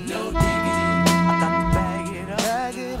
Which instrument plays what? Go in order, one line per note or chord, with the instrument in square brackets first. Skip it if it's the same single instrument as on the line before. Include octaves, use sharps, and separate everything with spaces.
[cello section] F2 [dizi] E4